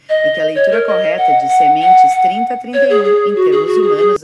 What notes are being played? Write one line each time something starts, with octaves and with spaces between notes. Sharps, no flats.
D#5
C#5
A#4
D#5
F#5
F#5
F#5
F#5
C#5
G#4
G#4
F#4
G#4
F#4
G#4
G#4